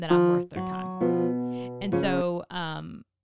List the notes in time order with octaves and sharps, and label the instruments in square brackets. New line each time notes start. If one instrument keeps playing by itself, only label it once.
[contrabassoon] F3
[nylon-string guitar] F#3 F#4
[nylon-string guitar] B2 B3 [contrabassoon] F3
[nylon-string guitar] C#3 C#4 [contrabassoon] F3